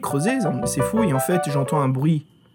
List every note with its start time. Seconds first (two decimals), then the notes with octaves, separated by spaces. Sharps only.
0.11 D5 F#5
0.28 E5 G5
0.45 D5 F#5
0.62 C#2 B2 F#3 B4 D5
0.79 B4 D5
0.97 A4 C#5
1.14 E5 G5
1.31 D5 F#5
1.49 B4 D5
1.67 A4 C#5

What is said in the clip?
creusé, c'est fou. Et en fait, j'entends un bruit